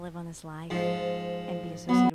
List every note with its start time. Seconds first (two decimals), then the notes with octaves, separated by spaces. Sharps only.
0.70 G#2 F3
1.89 F#3 B3